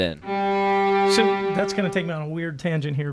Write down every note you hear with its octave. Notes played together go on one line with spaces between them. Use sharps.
G3 G4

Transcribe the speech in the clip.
in. So that's going to take me on a weird tangent here.